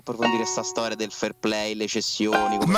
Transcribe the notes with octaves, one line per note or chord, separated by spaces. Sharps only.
F#4 A#5
F4 G5